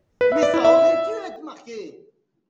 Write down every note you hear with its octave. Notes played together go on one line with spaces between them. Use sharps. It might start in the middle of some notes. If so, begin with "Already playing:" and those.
B4
E5
D5
E4
E5